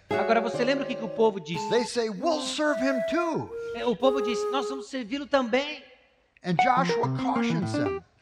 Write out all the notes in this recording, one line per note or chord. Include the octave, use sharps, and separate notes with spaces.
G3 F#4 G#4 C#5 E5
D#3 C5 D5
G#3 A5
C4
E5
A#4
G#4
F#5
F3
A#4
C3
C4
A#3
E3
A2
D4
G4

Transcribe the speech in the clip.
Agora, você lembra o que, que o povo disse? They say, We'll serve him too. É, O povo disse: Nós vamos servi-lo também. And Joshua cautions them.